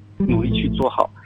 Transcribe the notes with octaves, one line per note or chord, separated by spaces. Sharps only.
G3
A#1 A2 F3
A3